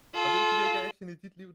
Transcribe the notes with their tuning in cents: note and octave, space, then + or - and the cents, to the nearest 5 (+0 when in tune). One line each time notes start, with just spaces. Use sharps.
F4 +5 A4 -30